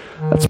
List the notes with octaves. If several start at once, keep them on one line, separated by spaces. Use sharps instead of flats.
D#3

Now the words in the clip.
That's a